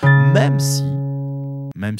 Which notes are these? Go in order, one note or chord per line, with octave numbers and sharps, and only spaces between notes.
C#3 A6